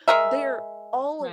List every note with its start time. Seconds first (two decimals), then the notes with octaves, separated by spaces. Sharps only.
0.08 G#3 A#4 E5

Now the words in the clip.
They're all Right.